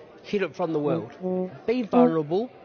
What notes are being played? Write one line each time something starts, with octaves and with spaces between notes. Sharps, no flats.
E3
F#3
B3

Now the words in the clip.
hid it from the world. Be vulnerable.